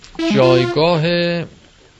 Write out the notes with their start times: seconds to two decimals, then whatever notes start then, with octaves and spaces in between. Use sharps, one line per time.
0.19 E4
0.30 G#3
0.42 F4